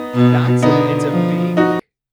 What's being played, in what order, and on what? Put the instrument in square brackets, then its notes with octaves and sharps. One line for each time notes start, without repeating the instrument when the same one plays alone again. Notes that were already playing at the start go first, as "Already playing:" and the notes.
Already playing: [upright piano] B3 D#4
[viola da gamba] B2
[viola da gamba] D3 [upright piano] B3 D#4
[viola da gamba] F3
[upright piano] D#4 F#4